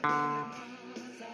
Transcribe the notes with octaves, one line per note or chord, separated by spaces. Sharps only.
D3